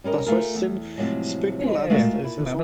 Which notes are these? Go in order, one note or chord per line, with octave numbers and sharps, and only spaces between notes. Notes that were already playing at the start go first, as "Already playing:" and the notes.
G3 C#4 A#4 D#5
A3 F4 G#4 A#4
E2
A2 C3 F3 F#3 G#3
G#3 A3 F4 F#4 A4 A#4
A#2 E4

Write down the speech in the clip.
tá só sendo especulado. É, essa é só uma